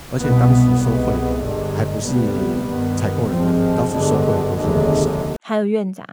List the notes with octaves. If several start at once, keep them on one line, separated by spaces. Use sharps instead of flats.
C2 B2 B3
C2 B2 G#3 B3
G1 G2 D3 G#3
D2 C3 G3 B3
G2 D#3 B3
G#1 G2 F3 G#3 C4
G2 D3 G#3 B3
F1 D#2 D3 G#3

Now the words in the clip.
而且当时收贿的还不是采购人员，当时收贿的都是医生，还有院长。